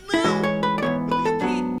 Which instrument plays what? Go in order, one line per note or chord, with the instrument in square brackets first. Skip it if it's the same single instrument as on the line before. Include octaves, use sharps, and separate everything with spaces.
[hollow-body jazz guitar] E4
G#2 E3 G#3 C#4 F#4
C#5
B4
D5
G#2 E3 B3 C#5
B4
A4
G#2 F#3 B3 D4